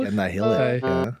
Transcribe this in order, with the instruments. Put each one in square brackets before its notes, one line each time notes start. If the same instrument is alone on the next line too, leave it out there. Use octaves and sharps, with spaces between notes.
[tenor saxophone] A3
C3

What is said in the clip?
herken dat heel erg, Eh, ja.